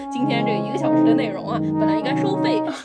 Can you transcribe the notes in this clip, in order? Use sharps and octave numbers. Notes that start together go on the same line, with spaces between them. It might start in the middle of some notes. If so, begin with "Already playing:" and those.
Already playing: C#4
C#3 E3 G#3 C4
C3 E3 A3 C4 D#4
F#2 D#3 G#3
D#4
C3 D#3 F#3 C#4
D#4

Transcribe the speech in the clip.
今天这一个小时的内容啊，本来应该收费，